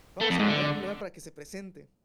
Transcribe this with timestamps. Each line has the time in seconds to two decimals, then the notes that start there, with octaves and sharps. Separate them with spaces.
0.21 A3
0.30 F2
0.39 G#2
0.49 D3